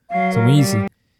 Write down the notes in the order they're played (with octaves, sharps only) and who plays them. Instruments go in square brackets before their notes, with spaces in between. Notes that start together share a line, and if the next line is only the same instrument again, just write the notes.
[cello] F#3 [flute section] F5
[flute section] A#4
[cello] G3 [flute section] D5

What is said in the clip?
什么意思？